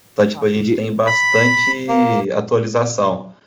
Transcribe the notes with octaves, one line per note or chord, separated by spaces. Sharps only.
B5
A#3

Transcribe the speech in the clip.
Então, tipo, a gente tem bastante atualização.